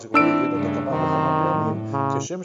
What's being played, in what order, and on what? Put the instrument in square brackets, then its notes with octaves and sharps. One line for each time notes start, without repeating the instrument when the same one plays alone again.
[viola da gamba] E3 C4 [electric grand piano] D4 E6 D7
[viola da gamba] G2 C#3 A3
[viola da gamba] F#2 C3 C4 [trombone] D#3
[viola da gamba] A2
[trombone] C#3